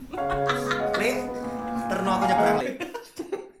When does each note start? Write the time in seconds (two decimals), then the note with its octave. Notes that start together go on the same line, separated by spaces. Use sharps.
0.14 F#5
0.17 C#3 C#5 F5
0.33 C#3
0.49 B3
0.64 G#3
0.80 G#3 D#5 F#5
0.96 B3
1.12 B3
1.28 B3
1.43 A#2
1.59 A#2
1.75 A#2
1.91 A#2
2.06 A#2 F#5 A#5
2.21 A#2 F5 G#5
2.31 G#5
2.38 G#3 D#5 F#5